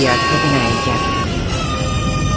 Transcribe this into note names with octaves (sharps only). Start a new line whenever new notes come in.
C#6 G6 A#6 D7 F7 F#7